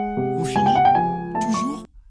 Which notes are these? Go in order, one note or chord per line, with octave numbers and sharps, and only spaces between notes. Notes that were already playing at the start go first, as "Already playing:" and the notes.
Already playing: G#3 F#5
C3
C#2 G#5
G5
F#5
G5
F3 G#5
A3 A5
C#6